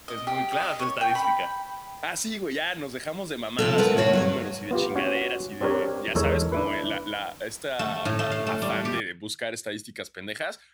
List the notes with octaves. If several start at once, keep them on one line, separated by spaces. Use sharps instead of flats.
D#5
G4
D#5
C#5
G5
B5
C3 F3 A4
E2 A#4 B4 E5 F#5
D2 F#4 C#5 D5
G2 F#3 C#5
B3 F4 G4
C#4 F#4 C#5
C4 D4 G4 A#4 C#5
E2 G#3 A4 A#4 C#5
D4 E4 B4
A3
A2
A3
F5
A3
G3
G4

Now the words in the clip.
Es muy clara tu estadística. Ah, sí, güey, ya nos dejamos de mamadas y de números y de chingaderas y de, ya sabes, como la, la, esta afán de buscar estadísticas pendejas.